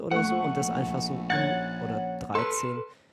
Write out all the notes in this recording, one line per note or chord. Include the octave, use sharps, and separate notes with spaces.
A#1 A3 F#5 C#6
C#4 F#5 G#6 A6
A4 B4 C6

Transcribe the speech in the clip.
oder so und das einfach so un, oder 13